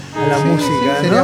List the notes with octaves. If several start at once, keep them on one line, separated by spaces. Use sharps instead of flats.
D#4 G#4
B4 B5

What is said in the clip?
a la Sí, música. sí, sería ¿no?